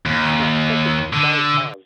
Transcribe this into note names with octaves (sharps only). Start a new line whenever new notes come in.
D#2
D3